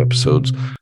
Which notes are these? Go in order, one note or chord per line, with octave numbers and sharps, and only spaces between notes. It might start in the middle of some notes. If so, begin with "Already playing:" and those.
Already playing: B2
C3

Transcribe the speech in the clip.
episodes.